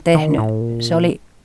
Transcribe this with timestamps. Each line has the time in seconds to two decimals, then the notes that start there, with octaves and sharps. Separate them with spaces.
0.15 D#3
0.38 A2
0.61 A#2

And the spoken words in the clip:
tehnyt, se oli